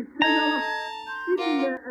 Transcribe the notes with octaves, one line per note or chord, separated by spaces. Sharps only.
A4 D#5 A#5 G#6
A5
C6 G6
F4 A#4 F#5 D6